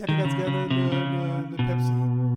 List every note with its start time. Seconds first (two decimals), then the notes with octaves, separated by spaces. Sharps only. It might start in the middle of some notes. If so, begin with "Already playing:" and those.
0.09 D#3
0.25 C#3
0.47 C#3
0.71 C3
0.92 C#3
1.59 B2